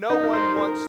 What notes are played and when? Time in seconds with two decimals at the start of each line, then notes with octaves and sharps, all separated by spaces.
0.10 D#4
0.23 A#4
0.33 C5
0.56 A#4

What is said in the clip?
no one wants